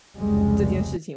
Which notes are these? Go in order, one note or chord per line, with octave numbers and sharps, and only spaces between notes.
F1 C#2 G3 G#3